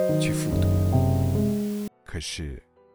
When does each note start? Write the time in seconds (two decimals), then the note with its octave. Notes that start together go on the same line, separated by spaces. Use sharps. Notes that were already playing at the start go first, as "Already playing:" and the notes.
Already playing: F#3 C5 D#5
0.09 D#3
0.52 F#1
0.92 C3
1.35 G#3